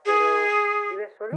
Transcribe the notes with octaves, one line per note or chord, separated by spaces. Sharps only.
G#4